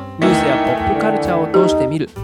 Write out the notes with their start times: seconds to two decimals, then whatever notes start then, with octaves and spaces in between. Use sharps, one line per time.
0.22 D#3 E3 A3 D#4 G5
0.93 D3
1.54 D#4 G4 D#5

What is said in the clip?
ニュースやポップカルチャーを通して見る